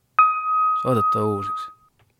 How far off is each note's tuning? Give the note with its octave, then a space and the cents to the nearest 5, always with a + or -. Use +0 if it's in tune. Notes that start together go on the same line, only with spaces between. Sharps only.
D#6 +20